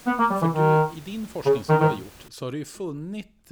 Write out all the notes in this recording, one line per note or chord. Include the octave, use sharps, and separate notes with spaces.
B3
A#3
G3
E3
D#3
C#3
D#3
D#3